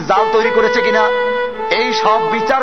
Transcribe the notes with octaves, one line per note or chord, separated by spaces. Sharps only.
A4
B4
A4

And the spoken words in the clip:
জাল তৈরি করেছে কিনা এই সব বিচার